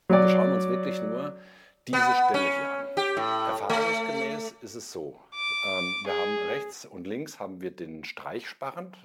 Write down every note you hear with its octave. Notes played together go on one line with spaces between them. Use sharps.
F#3 D5
B3
C#4
G4
A2
A3
D6
G#4